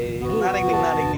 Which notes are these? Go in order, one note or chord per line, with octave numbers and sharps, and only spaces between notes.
B3 F#4
A5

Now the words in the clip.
menarik nih, Gitu. menarik nih.